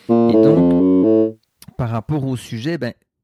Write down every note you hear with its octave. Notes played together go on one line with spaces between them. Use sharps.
A#2
A2
F2
F#2
A2